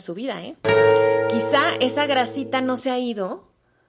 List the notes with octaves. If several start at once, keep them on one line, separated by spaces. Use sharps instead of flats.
A2 A#4